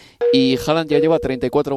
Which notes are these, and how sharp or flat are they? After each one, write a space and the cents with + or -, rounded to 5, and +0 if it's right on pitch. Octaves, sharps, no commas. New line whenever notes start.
A#4 +45
A#4 +45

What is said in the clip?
y Haaland ya lleva 34